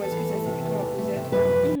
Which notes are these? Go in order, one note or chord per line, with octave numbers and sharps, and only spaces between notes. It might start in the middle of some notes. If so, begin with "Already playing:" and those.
Already playing: E2 A4
E3
A3
C3
E2
E3
A3
C3
F#2 B4
F3